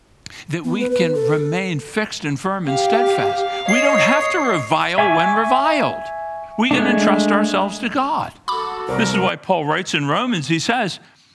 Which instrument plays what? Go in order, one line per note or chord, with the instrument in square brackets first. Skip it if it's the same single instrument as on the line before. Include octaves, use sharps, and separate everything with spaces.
[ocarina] B3
B4
B4
A4
[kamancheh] G4 [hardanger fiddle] F5
[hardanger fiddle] C#5 [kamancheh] D#5 [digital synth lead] C7
[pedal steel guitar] E5 G#5 C#6 D6
G#3 A3 D4
[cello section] F#4 A4 [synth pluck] B5 D6
[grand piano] C2 C5 [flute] A#4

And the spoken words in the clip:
that we can remain fixed and firm and steadfast. We don't have to revile when reviled. We can entrust ourselves to God. This is why Paul writes in Romans, he says,